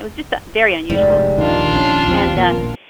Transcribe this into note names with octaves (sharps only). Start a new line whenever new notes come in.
F1 G#2 G3
A#1 D#2 D#3 D4 F4
A#1 C#4
D#2 F3 C4
A#1 A#2 A#3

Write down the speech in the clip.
It was just uh, very unusual. And uh,